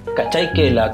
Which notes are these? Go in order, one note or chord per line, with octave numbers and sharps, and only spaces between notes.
A#4
G#5
G#6
F#2
B1